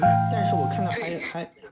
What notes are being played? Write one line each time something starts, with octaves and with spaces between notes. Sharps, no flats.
A2 E3 F5 G5